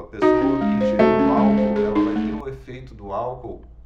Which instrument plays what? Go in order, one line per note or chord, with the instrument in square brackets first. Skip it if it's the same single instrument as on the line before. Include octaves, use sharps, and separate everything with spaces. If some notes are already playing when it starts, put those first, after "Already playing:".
[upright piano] D#4 [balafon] F#4
[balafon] C#4
G#3
C5
[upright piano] A3 [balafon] F#4
[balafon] C#4
G#3
C5
G#4
D#4
A3